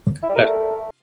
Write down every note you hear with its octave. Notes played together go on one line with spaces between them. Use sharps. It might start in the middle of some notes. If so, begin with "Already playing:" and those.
E4
G3
A#4
A3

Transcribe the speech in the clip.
Claro.